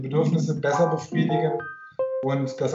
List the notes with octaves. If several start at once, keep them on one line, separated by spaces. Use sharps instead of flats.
D3 E3 G#3 A3 B3
F#5 G#5 B5 C6 D6 G6
C#3 F3 G#3 A#3 B3 F4
F4 A4 A#4 F5 G#5
D#6 G6
C5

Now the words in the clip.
Bedürfnisse besser befriedigen und das